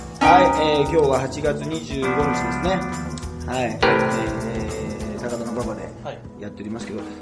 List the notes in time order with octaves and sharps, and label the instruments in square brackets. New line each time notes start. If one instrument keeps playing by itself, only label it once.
[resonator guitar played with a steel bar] C#4 D#4 B4 G5
[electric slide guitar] F3 G3 B3 D4
[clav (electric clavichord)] A2 C3 G4 A#4 B4